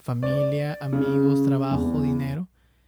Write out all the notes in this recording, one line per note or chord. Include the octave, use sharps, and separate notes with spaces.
D5
C#3
E2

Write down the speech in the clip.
familia, amigos, trabajo, dinero?